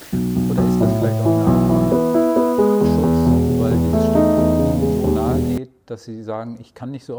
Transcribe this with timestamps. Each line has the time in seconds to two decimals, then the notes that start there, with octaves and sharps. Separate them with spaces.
0.12 B1
0.36 B1
0.58 B1
0.81 A2
1.02 A2
1.25 E3
1.46 B1
1.69 E3
1.92 B3
2.14 E4
2.36 B3
2.58 G#3
2.81 E2
3.03 E2
3.25 E1
3.48 E1
3.71 E2
3.93 A3
4.15 D#4
4.37 E2
4.59 C#3
4.82 G#3
5.04 D#2
5.27 E1